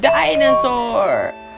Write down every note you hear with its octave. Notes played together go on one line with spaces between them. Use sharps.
E5
C6
D#5
D#5
C#6